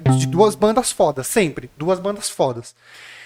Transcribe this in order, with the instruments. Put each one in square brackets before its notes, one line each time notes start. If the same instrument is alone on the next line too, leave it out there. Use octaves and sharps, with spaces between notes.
[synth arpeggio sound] C3 C4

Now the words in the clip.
De duas bandas fodas, sempre. Duas bandas fodas.